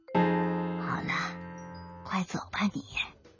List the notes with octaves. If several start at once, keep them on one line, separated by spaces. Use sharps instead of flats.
F2 D#4 G#4 C5 A5